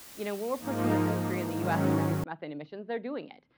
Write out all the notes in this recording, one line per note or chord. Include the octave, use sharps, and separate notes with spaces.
G#2 F3 A#3 D#4
G#2 D#3 F#3 C#4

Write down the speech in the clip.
You know, when we're pushing this industry in the U.S. to reduce methane emissions, they're doing it.